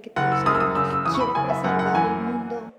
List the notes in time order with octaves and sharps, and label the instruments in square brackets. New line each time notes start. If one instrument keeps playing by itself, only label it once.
[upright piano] F#1 F#5
E6
F#2 D#6
E6
D#6
C#3 E6
E6
E3 D#6
C#6
B5
F#1 G#5
E5
F#2 F#5
F#5
E3 G#5